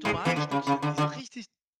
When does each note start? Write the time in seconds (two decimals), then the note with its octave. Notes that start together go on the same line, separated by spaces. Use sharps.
0.05 G#2 G#3
0.25 E2 E3
0.36 D3
0.51 C#3
0.67 C#3
0.82 D3
0.98 D3